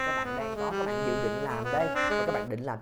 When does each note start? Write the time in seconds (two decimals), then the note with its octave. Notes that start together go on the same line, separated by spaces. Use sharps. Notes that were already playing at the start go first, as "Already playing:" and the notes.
Already playing: C4
0.24 B3
0.39 A3
0.56 G#3
0.70 G3
0.86 G#3
1.48 A3
1.64 B3
1.79 C#4
1.95 C4 D4
2.10 G#3
2.26 G#3